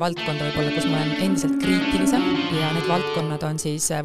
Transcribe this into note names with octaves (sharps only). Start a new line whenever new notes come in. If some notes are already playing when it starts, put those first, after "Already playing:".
Already playing: F4
A3
D4
C#4
D4
C#4
C#4
G#3 C#4
A3 D4
C#4
D4
F#3 F4
F#4
F3
D3
G#4
F#4
A4